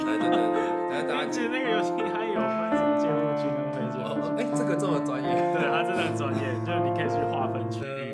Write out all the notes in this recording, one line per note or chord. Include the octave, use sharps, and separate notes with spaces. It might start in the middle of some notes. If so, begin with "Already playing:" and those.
Already playing: C4 D#4
F3
A4
C4
D#4
F3
A4
A3
D4
D3
D3
A3
D4
D3
D3
F3
A#3
A2
A2
F3
A#3
A2